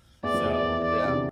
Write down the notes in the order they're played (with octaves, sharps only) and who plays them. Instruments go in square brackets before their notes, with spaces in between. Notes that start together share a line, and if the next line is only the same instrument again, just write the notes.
[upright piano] E2 E3 [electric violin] D5
[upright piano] F2 F3
E2 E3
[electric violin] D5
D5
[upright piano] C3
D3